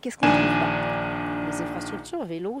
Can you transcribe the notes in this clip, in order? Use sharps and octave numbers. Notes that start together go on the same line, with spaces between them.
A#1 D#3 D4 G#5 E7